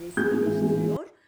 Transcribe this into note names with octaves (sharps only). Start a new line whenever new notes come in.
G#3 G6
G#3
E3
G#3
E3